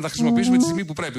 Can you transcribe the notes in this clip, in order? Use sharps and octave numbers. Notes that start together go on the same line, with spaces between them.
A#3
B3
E4